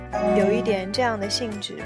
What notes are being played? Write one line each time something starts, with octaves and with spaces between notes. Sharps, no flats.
F#3 G#3 F#4 D#5 F#5 G#5